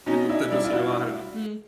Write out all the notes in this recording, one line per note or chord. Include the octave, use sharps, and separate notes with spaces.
B2 C#4 D#4
D4 E4
G3 D4 E4
F4
E4 F#4